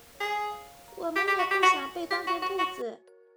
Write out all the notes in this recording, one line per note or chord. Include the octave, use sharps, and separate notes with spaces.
G#4
G4
G4
F#4
G4
F#4
G4
F#4
F#4
F#4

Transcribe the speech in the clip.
我们也不想被当成兔子，